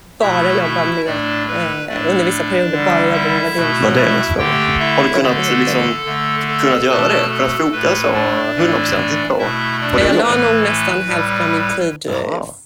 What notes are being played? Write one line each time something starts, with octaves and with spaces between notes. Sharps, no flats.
B2 A3 E4 E5
E4 E5
A2 A3 D4 D5
B4
A2 A3 D4 D5
D3 G3
E4 E5
B2 A3
E4 E5
D3 A3 G4 G5
E4 E5
D3 A3 A4
D3 A3
A4
B2 A3 A4 A5
A4
A2 A3 B4
D4 D5
A2 E3 A3
B2 A3 E4 E5
D4 D5
A2 E3 A3 B4
B4
A2 G3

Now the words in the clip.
bara jobba med, eh, under vissa perioder, bara jobba med värderingsfrågor. värderingsfrågor. Har du kunnat, liksom, kunnat göra det? Kunnat foka så hundraprocentigt på, på det Jag jobbet? la nog nästan hälften av min tid eh, ja.